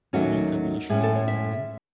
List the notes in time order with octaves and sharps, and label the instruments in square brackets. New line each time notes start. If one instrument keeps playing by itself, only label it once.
[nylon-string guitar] D#2 D#3 F#3 A3 C#4 F#4
A2 G#3 C#4 G#4
A4
C#5
E5